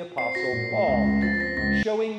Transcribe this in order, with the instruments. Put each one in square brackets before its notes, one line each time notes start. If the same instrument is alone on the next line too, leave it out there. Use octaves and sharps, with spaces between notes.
[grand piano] C4 [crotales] C7
[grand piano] F#4 [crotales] A#6
[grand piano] A#2
A3
C#2
C#2
[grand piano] F3 [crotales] A6
[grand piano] C4 [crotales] A#6
[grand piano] C#2 [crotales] A#6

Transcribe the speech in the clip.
Apostle Paul, showing